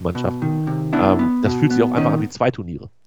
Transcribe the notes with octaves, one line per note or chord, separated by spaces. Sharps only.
B2
D#3
C3
B3 D4 E4
B3
B2
B3
D#3 C#4 D#4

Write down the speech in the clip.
Mannschaften. Ähm, das fühlt sich auch einfach an wie zwei Turniere.